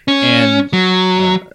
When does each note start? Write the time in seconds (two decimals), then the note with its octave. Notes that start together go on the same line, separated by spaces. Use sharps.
0.08 C#4
0.73 F#3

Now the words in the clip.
and uh,